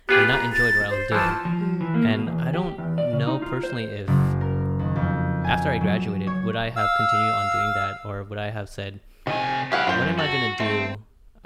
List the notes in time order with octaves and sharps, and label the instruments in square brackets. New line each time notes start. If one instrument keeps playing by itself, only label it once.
[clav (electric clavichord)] B3 F4 G#4 [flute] G4
[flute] A#5
A6
C5
[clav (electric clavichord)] E3 F3 [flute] A5
[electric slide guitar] F3
E3
A#3
B2
E2
G4
E2
D5
C#3
D#4
F4
C5
[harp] F#1
A#4
D#2
F2
G#5
F#3
E7
C#5
[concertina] F5 E6
[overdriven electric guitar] C3 G#5 [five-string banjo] D#3
[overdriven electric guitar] E4 G4 [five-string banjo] G#4 F5 F#5
[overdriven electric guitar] F#2 [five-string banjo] F4 C5
[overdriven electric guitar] F#4 [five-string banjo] A4
[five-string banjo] A3 [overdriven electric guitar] C4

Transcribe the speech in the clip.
and not enjoyed what I was doing. Mm. And I don't know personally if after I graduated, would I have continued on doing that or would I have said, what am I going to do?